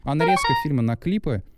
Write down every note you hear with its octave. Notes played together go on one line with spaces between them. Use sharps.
A#4
G5
C#6
A#5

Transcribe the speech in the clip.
а нарезка фильма на клипы